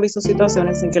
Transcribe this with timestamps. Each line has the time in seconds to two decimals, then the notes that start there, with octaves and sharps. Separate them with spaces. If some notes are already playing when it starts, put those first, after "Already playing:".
0.24 D2 D3 F3 A3 F4
0.35 G4
0.46 A4
0.56 C5
0.67 D5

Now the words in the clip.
visto situaciones en que